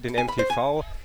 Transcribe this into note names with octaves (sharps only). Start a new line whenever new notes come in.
G#5
B5
C5
G#5